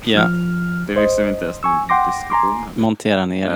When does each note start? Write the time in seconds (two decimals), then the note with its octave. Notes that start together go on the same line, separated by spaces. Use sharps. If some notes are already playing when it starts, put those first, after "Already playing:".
0.17 F3 F6
0.95 G#1 C5 D#5
1.63 G#5 C#6 E6
1.89 F#5 G5 C6 D6 A#6
2.30 G#5 A#5 C6 D6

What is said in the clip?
Ja, Det är liksom inte ens någon diskussion här. montera ner Ja.